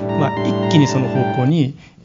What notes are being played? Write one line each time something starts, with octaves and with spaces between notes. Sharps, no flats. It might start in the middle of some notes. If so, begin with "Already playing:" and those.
Already playing: A2 G3 D4
A#5
A2 G3 D4 C6
A#5
A2 G3 D4 A5
A5
G5